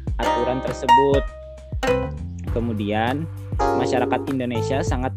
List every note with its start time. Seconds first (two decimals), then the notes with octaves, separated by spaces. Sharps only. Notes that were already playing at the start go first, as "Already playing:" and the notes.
0.23 F3 G3 D#4
0.89 A#5
1.14 D#5
1.83 C4 B4
3.59 C#4 F4 G4 G#4 A#4
4.55 G#1 A4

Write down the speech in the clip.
aturan tersebut. Kemudian, masyarakat Indonesia sangat